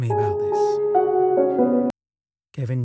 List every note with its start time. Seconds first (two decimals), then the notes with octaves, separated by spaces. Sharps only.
0.10 G#4 G#5
0.52 G#4 G#5
0.94 F#4 F#5
1.37 C#4 C#5
1.58 B3 B4